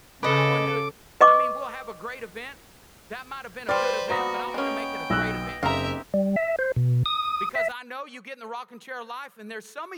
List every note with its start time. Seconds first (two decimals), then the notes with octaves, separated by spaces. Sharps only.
0.23 C#3 A4 B4 D#5 D6
1.21 B4 D#5 C#6 D6
3.69 G3 B4 C5 D5 C6 F6
4.10 A#3 B3 F#4 A#5 D#6 A#6
4.54 G#3 C#4 G5
5.10 B1 D#5 E6 F#6
5.63 F#1 C4 D#4 G4 A#4 E5 F5 A#5
6.14 G3
6.36 E5
6.59 C5
6.76 B2
7.06 D#6
7.55 E5